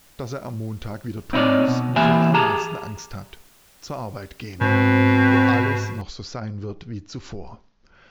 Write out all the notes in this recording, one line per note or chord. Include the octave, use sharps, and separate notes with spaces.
C4 D#4 E4 C#5 D5
B2
E3 A#3 G4 E5 G#5
G4 G#4 A5 A#5
G#2 B2 C4